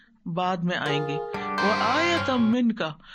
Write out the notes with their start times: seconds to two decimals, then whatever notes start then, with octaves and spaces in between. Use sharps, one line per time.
0.86 F4 G#4 A#4
1.34 D3 G3 D4 G4
1.58 G2 A#3 C5 G6
1.89 F6
2.17 C#4
2.39 B2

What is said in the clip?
بعد میں آئیں گے۔ وہ آئے تم من کا